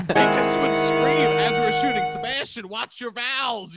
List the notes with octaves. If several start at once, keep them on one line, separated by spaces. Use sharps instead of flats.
D#3 G#3 C4 E4 F#5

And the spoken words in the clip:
And so they just would scream as we were shooting, Sebastian, watch your vowels.